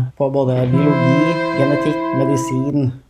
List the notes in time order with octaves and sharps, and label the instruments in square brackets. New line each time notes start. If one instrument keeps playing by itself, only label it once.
[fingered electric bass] E3 [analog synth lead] E4 [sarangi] C5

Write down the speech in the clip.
på både biologi, genetikk, medisin